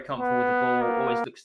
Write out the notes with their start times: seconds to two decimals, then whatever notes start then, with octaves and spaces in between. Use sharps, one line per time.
0.20 B3
0.82 A#3